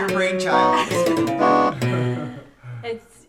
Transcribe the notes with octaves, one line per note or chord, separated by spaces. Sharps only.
F#3
B3 D#4 F#4
F#3
F3
E3
D3
C#3
G#3 B3 D4 F#4
B2